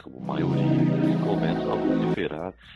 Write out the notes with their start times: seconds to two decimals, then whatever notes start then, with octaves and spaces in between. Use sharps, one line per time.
0.15 C#3 E3 G3 B3 D#4
1.10 E3 A3 C4 D#4 F#4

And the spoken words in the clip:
como maiorias começam a vociferar